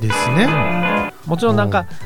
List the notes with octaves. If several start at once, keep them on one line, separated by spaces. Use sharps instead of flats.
A3 D4 G#4 B4
E3
A3 D4 G#4 B4
F3
G#3 D4 F4 B4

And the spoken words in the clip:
ですね。うん。もちろんなんか